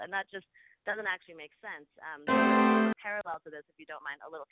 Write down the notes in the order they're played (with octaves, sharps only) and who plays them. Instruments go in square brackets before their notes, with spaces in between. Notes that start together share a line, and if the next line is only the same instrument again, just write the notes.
[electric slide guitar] A3 [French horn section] B3 D4 G4 [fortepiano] C4 [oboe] C5